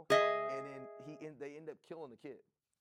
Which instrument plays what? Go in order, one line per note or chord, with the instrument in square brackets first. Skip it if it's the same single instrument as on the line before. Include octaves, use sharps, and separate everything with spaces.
[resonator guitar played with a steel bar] G#4 D#5 E5